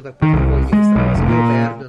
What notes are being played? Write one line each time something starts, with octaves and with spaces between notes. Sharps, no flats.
D#3
C2
G#3
B1
F1
A#2